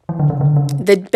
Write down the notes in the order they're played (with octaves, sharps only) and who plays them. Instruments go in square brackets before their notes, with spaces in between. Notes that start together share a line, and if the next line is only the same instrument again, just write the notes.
[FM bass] E3
D3
C#3
D3
C#3